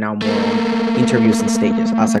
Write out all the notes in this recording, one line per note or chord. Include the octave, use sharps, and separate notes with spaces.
A3 A#3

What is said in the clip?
now more on interviews and stages. As a